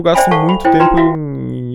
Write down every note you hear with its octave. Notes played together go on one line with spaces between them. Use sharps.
C5 D5 E5 G5 G#5 B5
A4 F5 F#5 A5 C#6
B5
E4 C5 G5
D#4 F4 B4 G5 A#5 C6
E4 F#4 E5 F5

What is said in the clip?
gasto muito tempo em